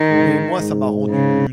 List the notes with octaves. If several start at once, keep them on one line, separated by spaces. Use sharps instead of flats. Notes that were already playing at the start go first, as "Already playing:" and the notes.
Already playing: D#3
G#2
G#2
C#3